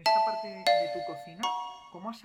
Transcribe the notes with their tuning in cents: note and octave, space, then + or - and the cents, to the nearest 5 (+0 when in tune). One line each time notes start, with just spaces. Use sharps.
E5 +0 A5 +0
D5 +0 F5 +0
F#5 -20 A#5 +40 C#6 +0